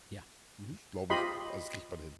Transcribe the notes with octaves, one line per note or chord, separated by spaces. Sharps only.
F4 G4 D#5 B5 C6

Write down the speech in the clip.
Ja. Das glaube ich, also das kriegt man hin.